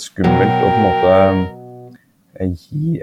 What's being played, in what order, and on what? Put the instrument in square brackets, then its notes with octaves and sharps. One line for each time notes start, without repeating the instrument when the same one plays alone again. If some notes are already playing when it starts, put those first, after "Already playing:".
[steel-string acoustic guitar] B2 [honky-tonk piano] F#3 [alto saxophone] A#4 [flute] G5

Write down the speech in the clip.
er skummelt å på en måte gi